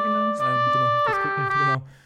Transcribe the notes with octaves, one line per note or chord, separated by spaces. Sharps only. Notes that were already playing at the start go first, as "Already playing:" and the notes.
Already playing: D5
D5
A4
G4
G4